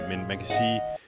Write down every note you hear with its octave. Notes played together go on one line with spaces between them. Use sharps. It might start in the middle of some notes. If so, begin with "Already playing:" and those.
Already playing: G#3 C#5 F5
A#2
D#3 D#5 F#5